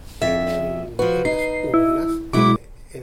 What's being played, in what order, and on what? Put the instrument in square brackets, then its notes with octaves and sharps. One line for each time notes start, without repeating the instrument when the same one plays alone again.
[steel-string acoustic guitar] F2 E5
[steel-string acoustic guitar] F3 F#4 [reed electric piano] B4
[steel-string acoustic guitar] D#4 [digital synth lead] C7
[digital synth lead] E4
[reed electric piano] B2 G#3 [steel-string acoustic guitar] F#3 E4 [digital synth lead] D6